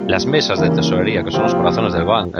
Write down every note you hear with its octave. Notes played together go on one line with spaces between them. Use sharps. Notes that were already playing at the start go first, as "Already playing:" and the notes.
Already playing: C3 G3 A#3 F4
C#3 E3 A#3 E4
C3 F3 C4 F4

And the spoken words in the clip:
Las mesas de tesorería, que son los corazones del banco,